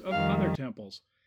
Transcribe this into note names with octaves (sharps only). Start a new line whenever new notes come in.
F2 D#3 G3 F5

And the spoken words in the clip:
of other temples.